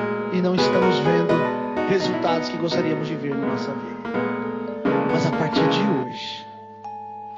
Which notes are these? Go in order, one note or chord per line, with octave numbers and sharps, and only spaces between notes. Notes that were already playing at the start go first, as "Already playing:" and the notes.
Already playing: A#2 G#3
B2 G#3 G#4 B4
B4
F#4 A#4
G#4 B4
B2 G#3 B4 D#5
D#4 F#4
B2 F#3 D#4
E4
B3 D#4
B2 F#3 B3 D#4
A#3
A#2 G#3 B3
A#3
A#2 G#3 B3
C#3 E3 G#3 A#3
B3
A#3
C#3 E3 G#3 A#3